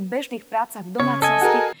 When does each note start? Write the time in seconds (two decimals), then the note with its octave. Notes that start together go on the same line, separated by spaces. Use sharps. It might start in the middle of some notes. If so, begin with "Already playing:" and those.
1.00 C#3 C#5
1.22 A4 D#5 G#5
1.41 F#4 G#4 A#4